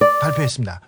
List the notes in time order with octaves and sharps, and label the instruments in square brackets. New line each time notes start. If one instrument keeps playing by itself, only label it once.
[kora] D5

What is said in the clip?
발표했습니다.